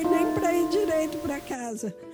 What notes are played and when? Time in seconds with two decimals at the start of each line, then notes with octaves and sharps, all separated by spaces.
0.04 D#4 F4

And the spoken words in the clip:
nem para ir direito para casa.